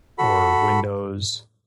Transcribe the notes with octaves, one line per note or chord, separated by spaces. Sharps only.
F#4 A4 B5